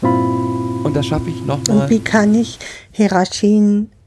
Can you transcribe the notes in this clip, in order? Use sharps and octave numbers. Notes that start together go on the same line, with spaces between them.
G2 A#2 C4 E4 F4 B5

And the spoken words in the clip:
Und das schaffe ich nochmal. Und wie kann ich Hierarchien